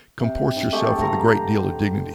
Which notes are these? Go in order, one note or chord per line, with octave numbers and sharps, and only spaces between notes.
C3
D3 G#3 A3 G4
G2 C5 A#5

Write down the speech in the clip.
comport yourself with a great deal of dignity.